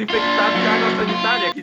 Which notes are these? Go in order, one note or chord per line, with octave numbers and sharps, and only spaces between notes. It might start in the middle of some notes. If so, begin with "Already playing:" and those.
D4 F4
F#3 A#3
F4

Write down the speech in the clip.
infectado que a água sanitária aqui